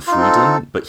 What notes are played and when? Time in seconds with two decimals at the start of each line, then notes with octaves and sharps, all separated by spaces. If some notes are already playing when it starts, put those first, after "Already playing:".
0.07 F4
0.12 D#4
0.17 C4
0.21 A4